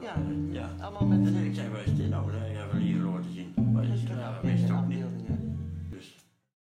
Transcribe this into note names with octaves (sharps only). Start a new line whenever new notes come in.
F2 D#3 A#3 D4
A#2 G3 D4
G2 D3 A3
C3 F3 A3 D4
A#2 A3 C4
A#2 F3 C4
F2 C3 D#3 A3